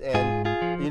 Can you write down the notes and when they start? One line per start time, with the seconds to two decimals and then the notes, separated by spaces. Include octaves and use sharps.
0.14 G#2 F4 G#4
0.45 F4 G#4
0.62 F3